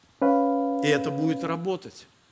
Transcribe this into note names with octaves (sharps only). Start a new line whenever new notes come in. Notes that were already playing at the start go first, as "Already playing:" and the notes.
C#4 B4 F5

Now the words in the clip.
И это будет работать